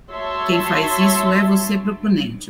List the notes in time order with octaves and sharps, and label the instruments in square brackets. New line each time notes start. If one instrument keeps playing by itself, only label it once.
[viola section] F#4 C#5 E5 A5 C6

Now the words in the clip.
Quem faz isso é você, proponente.